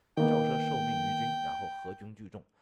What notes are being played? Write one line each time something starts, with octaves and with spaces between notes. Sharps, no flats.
D#3 A#3 B3 G5